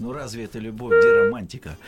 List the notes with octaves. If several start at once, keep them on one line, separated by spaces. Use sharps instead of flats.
A#4